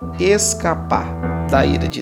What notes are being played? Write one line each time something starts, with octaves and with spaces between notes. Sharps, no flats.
E2
A3
E2
E2
E2
E2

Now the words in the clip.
escapar da ira de